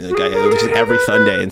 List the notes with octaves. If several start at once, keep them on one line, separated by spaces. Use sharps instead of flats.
F#4
G#4
A#4
G#4
A#4
A#4
B4
B4